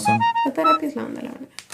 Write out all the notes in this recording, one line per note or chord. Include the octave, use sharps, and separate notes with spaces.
G#5
A#5
A#5
E6